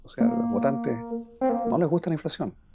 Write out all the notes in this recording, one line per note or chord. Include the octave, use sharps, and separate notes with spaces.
A#3
C4
A#3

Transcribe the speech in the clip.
O sea, los votantes no les gusta la inflación